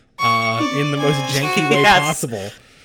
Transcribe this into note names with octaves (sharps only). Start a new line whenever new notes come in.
C#6
D5
C4 G#5
F#4
C6